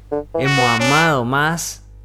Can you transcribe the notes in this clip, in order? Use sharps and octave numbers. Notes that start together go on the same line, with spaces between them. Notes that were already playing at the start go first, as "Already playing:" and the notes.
D3
E3
F#4
B3
C#4 D4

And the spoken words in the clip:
hemos amado más